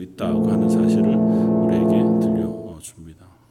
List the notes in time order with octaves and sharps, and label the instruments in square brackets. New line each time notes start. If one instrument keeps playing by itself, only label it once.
[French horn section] E2 A#2 C#3 F3 A3